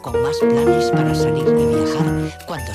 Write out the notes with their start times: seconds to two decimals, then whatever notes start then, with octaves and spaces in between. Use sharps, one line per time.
0.14 A#4
0.41 A#3
0.67 F4
0.93 D#3
1.20 A#4
1.46 A#3
1.73 D#4
1.99 D#3